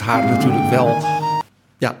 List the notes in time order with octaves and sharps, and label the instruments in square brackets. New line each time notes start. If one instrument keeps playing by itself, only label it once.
[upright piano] C3 [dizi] F5
[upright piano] G#2
A#2
D3
[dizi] G5
[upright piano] D#3 [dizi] G#5
[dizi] G#5
A#5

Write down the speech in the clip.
haar natuurlijk wel. Ja,